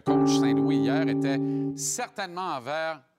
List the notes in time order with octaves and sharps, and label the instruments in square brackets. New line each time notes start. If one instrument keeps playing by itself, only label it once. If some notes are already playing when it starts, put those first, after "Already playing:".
[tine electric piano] D3 C#4 G4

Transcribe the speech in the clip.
coach Saint-Louis hier était certainement envers